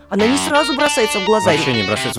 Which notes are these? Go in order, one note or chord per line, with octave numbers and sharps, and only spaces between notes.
F#2
A#4
D4
A#5
B2
F#4
C3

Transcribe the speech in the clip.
Она не сразу бросается в глаза. Вообще не бросается.